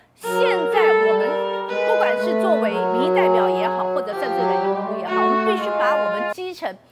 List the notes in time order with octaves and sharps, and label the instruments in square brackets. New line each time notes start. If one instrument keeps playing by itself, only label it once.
[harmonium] F#3 [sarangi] A#4
[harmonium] G3 [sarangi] A4
[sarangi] A#4
[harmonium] G#3 [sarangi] B4
[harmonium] A3 [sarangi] B4
[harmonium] F#3 [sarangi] A#4
[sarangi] G#4
[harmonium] F3 [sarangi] G4
[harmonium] F#3
G3
G#3
A3
[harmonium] A3 [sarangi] F#4
[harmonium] G#3 [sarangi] F4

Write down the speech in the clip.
现在我们不管是作为民意代表也好，或者政治人物也好，我们必须把我们基层